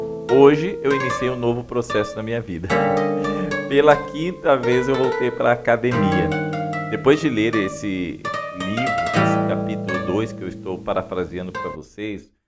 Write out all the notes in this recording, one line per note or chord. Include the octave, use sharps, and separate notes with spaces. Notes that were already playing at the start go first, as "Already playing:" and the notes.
Already playing: E2 C3 E3 A3 A4
A#4
C5
C#5
D5
D5
D3 G3 A#3 C#4 E5
D#5
D5
C#5
C5
A#4
B4
A4
A#4
B4
G2 D#3 G3 C4 C5
C#5
F#5
F5
E5
D#5
D5
D5
D#5
D#5
F5
E5
F5
E5
A2 E3 G3 D#5
C#5
D5
C5